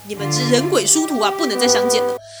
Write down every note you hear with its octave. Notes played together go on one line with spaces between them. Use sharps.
D3 F4
G4
B3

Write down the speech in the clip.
你们这人鬼殊途啊，不能再相见了。